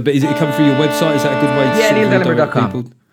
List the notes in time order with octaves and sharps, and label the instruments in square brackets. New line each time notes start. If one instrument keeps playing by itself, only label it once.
[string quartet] A3 D4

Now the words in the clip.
But is it come through your website? Is that a good way? to Yeah, sort of redirect neildelamere.com. people?